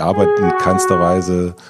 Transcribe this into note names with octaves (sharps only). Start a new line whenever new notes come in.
G#4
F#4
F#4